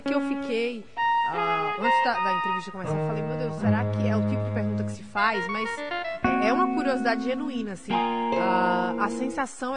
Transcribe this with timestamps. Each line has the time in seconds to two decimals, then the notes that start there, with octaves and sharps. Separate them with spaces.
0.06 C#4
0.97 A#5
1.34 G#4
1.83 C5 A#5
2.14 A#5 D#6
2.84 D#3
3.60 G#2 G#3
5.17 F5
5.34 A#4
5.49 C#6
5.65 A#4
5.77 D4
5.90 F4
6.04 E5
6.24 A#3 C4 F#4
7.91 A#3 F4 G5 G#5 A#5 D#6
8.32 E3 C5